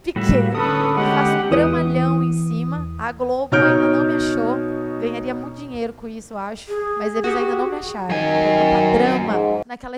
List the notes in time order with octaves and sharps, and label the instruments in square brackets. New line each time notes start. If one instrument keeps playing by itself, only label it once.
[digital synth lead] A2 [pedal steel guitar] G3 F#4 E5
[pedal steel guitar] D3 C#4 [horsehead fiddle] A4 B4 [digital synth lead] D#6
[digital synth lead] G#3 [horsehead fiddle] G4 F#5
[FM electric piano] E2 E3 D#6
[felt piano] B2 D#4 C#5 F6 G6 D7
[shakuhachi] G#4
[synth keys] F#4 G4
[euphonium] D#3 [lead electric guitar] F#3 G#5
[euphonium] G#2